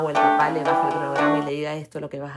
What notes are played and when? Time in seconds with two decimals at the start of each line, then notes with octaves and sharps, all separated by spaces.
0.15 A3 D4 G4
0.40 C#3
0.65 E3 G3
0.91 E3
1.16 A3 D4 F#4